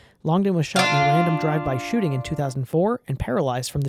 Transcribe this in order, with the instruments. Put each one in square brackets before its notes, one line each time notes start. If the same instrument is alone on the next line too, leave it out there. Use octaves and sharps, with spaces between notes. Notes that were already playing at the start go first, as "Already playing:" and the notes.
[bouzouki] D4 F4